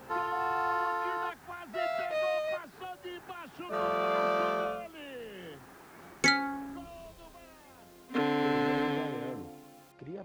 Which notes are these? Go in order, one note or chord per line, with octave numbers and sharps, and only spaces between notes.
F4 A4
E5 F5
D#5
F3 G3 A3 D5
C#4 F6 B6 C#7
D3 C4